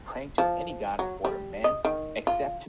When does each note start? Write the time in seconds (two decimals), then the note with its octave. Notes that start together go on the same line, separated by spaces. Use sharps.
0.38 F3
0.99 F#3
1.25 G3
1.64 D#5
1.85 D#3
2.27 F4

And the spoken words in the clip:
praying to any god or man except to